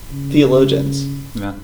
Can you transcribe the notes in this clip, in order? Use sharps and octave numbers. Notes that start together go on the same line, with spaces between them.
C#3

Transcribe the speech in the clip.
theologians. Yeah.